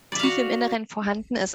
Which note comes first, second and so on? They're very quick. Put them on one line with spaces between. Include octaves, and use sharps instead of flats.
D5 E5 F5 F#4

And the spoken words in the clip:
tief im Inneren vorhanden ist.